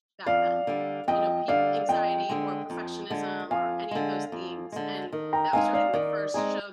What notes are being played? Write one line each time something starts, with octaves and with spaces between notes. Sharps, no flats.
F2 D5 F5
D3 G3
F2 D#5 G5
D3 G3 D5 F5
F2 D#5 G5
D3 G#3
F2
D3 G#3
F2 F5 G#5
D3 G#3
F2
D3 G#3
D#3
G5 A#5
G#3 C4 D#4 G#4 F5 G#5
D5 F5
D#3 D5
G#3 C4 D#4 G#4